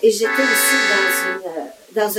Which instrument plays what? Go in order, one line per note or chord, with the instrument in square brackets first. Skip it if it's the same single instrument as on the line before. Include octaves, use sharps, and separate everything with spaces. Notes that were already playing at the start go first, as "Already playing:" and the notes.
[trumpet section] B3 C#4 G4 A4 B4 C#5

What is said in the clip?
et j'étais aussi dans, une, euh, dans